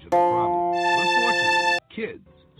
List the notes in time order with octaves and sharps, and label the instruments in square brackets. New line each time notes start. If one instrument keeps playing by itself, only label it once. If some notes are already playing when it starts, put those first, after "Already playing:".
[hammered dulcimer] F3
[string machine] A5